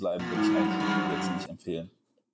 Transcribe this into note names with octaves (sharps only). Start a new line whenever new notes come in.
A#2
G#2
G2
F#2
G2
F#2
F#2